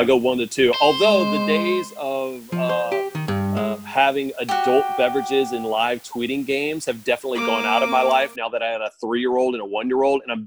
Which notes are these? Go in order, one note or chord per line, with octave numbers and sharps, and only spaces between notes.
C5
G#3
F3
C5
G4
D#3
G2
G#3
F#4 G4
A#3 D6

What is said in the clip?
I go one to two. Although the days of uh, uh, having adult beverages and live tweeting games have definitely gone out of my life now that I had a three year old and a one year old, and I'm